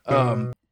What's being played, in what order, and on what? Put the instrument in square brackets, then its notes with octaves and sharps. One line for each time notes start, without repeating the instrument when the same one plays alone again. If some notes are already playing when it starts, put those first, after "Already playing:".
[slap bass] B2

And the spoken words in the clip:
Um,